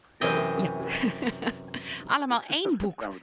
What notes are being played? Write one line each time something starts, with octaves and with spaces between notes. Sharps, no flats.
F#2 C3 E3 D#5 G5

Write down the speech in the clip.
Ja hoor. Dat, ja. Uh, Allemaal één boek.